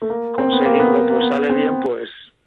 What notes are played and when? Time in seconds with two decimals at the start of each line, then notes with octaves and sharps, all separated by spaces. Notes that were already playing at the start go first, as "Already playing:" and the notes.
0.02 A3
0.10 A#3
0.38 C4
0.52 B3
0.65 A#3
0.79 B3
1.10 A#3
1.22 B3
1.50 C4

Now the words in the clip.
conseguirlo pues sale bien, pues